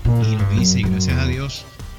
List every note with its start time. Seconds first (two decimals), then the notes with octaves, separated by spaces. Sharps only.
0.05 A#2
0.22 A2
0.39 G2
0.57 F#2
0.83 F#2
1.09 E2